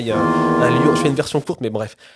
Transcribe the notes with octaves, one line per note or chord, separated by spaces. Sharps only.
E2 D#3 A#3 F4